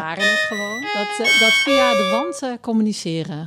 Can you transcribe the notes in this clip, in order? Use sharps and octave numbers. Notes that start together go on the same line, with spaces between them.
D#5 A6
B6
G#4
C#6 G6
C#5 D6